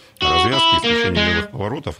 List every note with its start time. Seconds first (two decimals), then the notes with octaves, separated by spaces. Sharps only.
0.22 F#4
0.53 E4
0.84 A#3
1.17 G#3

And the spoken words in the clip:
развязки, исключение левых поворотов.